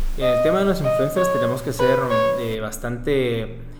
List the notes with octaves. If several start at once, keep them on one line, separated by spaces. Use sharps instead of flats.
D#5
D#5
C#5
B4
C#5